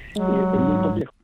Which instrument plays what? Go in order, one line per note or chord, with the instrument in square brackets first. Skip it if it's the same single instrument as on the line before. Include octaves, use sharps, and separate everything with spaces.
[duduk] F#3 [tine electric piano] G#3
[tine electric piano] G#2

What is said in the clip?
Eh, es muy complejo.